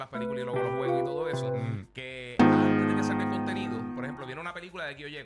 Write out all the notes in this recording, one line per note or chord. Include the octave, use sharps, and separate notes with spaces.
A3 B4
C3 G4
F4 F5
C3
G#2 D#3 F3 B3